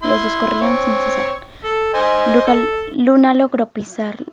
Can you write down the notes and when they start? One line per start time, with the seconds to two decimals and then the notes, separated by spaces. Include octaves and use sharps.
0.03 E4 C6
0.61 C4 C#5
1.64 A4
1.94 C5 D#5 G#5
2.47 A4